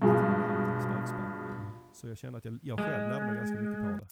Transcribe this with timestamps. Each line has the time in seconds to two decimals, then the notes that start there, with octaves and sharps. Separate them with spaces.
0.02 G2 B2 F3 G#3
2.78 G#3